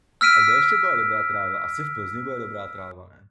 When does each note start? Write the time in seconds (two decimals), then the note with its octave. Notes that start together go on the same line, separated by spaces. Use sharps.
0.21 E6 F6 B6 D7 D#7